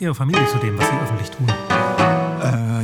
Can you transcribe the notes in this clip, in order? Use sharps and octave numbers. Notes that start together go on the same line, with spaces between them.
G#4 D#5
G3 E4 A4 A#4
G3 A#5
A#2 F#3 G3 A#3 B3
E3 F#3 A#3 B3 F#4